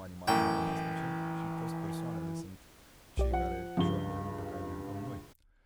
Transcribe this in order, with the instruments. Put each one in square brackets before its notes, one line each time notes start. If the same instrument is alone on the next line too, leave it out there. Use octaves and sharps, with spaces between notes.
[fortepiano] A1 F#2 [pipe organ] E3 [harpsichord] G5
[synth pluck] B1 G4 D5
[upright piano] F3 F#5
[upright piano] C#2 G2 G7 [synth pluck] F3